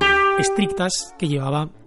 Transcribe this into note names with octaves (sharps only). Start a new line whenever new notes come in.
G4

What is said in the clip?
estrictas que llevaba